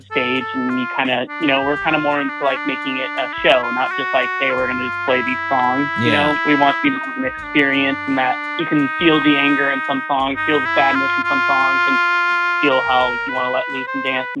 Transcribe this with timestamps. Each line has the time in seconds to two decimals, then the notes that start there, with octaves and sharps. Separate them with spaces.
0.11 A4
0.40 A4
0.69 F4
1.28 D4
1.57 G4
1.86 F4
2.16 D#4
2.29 D4
2.43 C#4
2.56 D4
3.33 E4
3.63 F4
3.91 F#4
4.50 F4
5.09 E4
6.84 D#4
7.43 D4
8.60 D#4
10.36 D#4
10.65 E4
10.95 F4
11.24 F4
12.70 A#4
13.28 B4
13.87 C5
14.17 B4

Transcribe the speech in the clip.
stage. And you kind of you know we're kind of more into like making it a show not just like hey we're going to just play these songs. You know we want to be more of an experience and that you can feel the anger in some songs feel the sadness in some songs and feel how you want to let loose and dance in